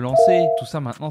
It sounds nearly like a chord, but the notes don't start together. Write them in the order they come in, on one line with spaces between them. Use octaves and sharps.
E5 F5 A#4